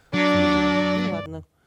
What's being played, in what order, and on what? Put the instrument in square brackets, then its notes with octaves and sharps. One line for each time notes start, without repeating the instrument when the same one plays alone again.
[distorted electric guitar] F#3 [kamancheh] D4 [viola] D5